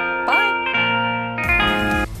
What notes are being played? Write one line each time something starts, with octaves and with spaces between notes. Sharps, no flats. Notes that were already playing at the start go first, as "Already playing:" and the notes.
Already playing: F2 F3 A#4
A#4
C5
A#2 F3 A#4
D#4
F4
G#2 F3 G#4